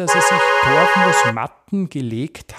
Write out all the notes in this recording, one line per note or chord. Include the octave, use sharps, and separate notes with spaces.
G#4 B4 C#5 G#5 A#5 C6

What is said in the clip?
dass er sich Torfmoosmatten gelegt